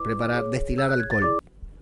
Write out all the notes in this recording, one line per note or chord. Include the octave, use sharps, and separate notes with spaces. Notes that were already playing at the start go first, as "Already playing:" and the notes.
Already playing: E4 B4 D5 D6
G#4 C#5
E6
F#6
G#6
A6
E4 G#4 D5 D6